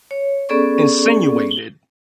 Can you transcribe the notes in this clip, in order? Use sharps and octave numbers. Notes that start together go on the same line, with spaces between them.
C#5
B3 C#4 G#4 A4 D5 C#6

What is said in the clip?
insinuated